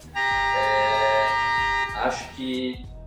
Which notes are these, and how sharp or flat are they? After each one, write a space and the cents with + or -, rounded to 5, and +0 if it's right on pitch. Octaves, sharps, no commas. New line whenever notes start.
G4 +30 A#5 +0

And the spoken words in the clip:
É, acho que